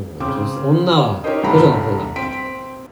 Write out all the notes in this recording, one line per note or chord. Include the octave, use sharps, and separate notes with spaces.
C#3 C4 D6
C#4 D#4 G4 A#4 C5 D#5
C2 G2 A3 G4 A#5 B5
C4 B6 D7